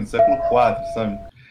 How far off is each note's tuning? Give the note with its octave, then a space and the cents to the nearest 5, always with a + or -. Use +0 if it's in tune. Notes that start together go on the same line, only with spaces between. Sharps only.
E5 +40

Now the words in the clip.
do século IV, sabe?